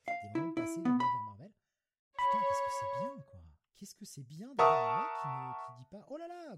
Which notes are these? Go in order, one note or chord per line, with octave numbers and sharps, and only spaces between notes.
F5
E4
E4
B3
B5
C#5 B5
A#4 E5 F#5 A5 C#6 D#6